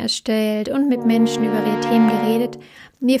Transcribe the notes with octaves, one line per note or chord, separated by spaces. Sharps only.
D3 A#3 F#4